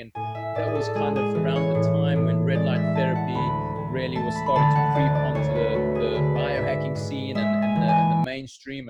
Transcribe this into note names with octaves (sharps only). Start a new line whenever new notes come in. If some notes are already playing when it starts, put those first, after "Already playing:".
A2 G#5
E5
A2 D5
G#4
A4
G#3 G#4
G#4
E3
C#5
A2
A2
G#3 D5
E5
E3 A5
F#5
D2 B5
D2
A3 A5
B5
B5
D3 A5
F#5
D2 D5
D5
D2 C#5
B4
A3 F#4
G#4
D3 B4
D5
G#2 E5
G#2
G#3 E5
G#5
E3
G#5